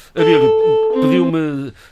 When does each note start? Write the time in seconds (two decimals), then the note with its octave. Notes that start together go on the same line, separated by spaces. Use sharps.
0.17 A4
0.60 A4
0.92 C4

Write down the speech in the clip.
Abílio, pediu-me